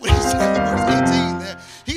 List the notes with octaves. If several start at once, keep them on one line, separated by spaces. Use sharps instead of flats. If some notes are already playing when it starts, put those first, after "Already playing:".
C#2 G#4
C4 F5
G3 D#5
D#2 F5
G1 F5
C3
F2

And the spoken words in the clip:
what he says in verse 18 there. He